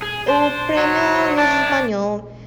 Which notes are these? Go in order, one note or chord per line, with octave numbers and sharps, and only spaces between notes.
G#4
D4 C5
F#3
D4 C#5 A5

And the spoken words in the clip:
o prêmio Luz Espanhol